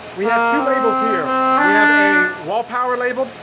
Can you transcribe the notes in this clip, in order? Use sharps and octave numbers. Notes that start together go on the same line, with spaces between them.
A#3
C4
C4
D4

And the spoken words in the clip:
we have two labels here. We have a wall power label